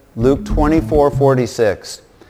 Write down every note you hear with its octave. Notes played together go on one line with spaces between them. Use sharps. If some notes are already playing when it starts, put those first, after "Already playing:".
D1
G#3
F1
G3
A2
F4
C3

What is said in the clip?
Luke 24, 46.